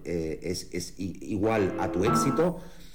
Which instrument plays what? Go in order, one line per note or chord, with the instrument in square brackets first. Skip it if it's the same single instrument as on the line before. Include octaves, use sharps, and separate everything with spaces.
[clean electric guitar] E4 G#4 C5
[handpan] D#3 [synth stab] A3 A#3 [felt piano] E6